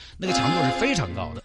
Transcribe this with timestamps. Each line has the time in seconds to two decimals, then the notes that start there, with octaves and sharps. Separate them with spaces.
0.25 C4 D4 F4 G#4 F5
1.05 A#2